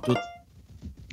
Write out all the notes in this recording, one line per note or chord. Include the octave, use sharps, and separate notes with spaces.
D#5
D5
F5